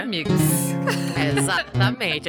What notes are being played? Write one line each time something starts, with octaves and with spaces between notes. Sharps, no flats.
G#3
D#3 F#3
D#3 F#3
C#3 F3
C#3
C#3
B2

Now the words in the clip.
amigos. Exatamente.